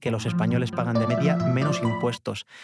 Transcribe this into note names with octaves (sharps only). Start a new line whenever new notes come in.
A2
F3
A2
F3
A2 D5
E5
F3
E5
A2 E5
F3 D5
A2 B5